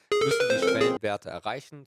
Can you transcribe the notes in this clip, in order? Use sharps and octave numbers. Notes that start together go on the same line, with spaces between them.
G#4
A4
A#4
B4
C#3 F3 G#3 C4 C5
A4
A#4
G#4